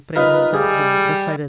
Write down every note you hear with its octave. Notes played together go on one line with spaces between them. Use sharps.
D#4 F4 A#4 B4
G3 G#4